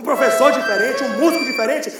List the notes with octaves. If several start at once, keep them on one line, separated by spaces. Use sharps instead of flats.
E5
G6
C#5
D7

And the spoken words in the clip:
professor diferente, um músico diferente.